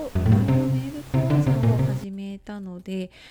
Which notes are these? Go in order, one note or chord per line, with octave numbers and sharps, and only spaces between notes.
F#2
A2
G2
C3
C3
D3
C3
A#2
C3